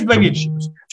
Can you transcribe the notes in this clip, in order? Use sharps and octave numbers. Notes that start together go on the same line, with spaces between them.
G#2
C#3
D#3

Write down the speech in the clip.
два вещи. В